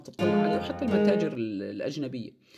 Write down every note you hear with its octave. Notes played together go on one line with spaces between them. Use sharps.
D3 F3 G#3 F4
F2
D#3 G#3